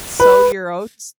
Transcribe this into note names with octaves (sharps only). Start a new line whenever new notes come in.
B4